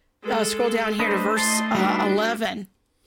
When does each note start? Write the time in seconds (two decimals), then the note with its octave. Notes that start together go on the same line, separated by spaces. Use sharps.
0.23 G#3 A4
0.99 A3 D4 B4 C5 D#5
1.37 A3 E4 D#5 A5 C6
1.75 G3 D4 D#4 F#4 B4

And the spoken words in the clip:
uh, scroll down here to verse uh, eleven